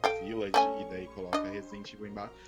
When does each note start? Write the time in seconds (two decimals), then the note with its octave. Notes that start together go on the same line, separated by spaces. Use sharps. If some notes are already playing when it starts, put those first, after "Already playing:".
0.04 A4 F5 G5
0.54 A3 C#4 G#5
1.33 D4 D#5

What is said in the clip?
Village e daí coloca Resident Evil embaixo.